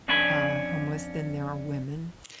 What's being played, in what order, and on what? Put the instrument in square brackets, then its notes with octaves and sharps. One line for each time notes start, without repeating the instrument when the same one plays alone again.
[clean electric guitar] F2 C#4 D4 D5 G#5 B5